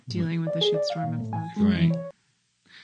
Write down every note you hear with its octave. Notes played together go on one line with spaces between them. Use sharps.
D5
G#4
D5
F5
A#2
A2
G#5
G#3
E3
C#5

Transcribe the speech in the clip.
"Dealing with the Shitstorm of Thoughts." Right.